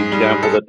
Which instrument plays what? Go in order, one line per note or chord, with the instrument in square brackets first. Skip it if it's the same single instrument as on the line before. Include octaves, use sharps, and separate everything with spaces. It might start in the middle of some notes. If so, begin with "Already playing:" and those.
Already playing: [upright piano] G#2 G#4
G3
A4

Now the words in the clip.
example that